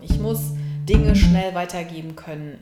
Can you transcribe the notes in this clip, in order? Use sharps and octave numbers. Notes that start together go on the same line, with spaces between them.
D3
D3
G3
F3